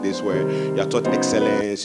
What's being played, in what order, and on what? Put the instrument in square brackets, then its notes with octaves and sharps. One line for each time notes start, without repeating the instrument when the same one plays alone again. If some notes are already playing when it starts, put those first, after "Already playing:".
Already playing: [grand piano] F3 G#3 B3 D4
C5
C3 D#3 G3
C#3 F#3 B3 D#4 C5
B4